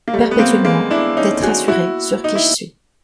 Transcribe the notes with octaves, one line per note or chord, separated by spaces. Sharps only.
A#3
G3 A3
B3
A#3 C4
G#3 A#3
D4 E4
C#4 D#4
F#4 G#4
E4 F#4
D#4
E4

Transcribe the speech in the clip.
perpétuellement, d'être rassurée sur qui je suis.